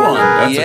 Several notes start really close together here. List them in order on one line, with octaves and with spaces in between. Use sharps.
A#4 G#4 B4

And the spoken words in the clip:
one. That's a good one.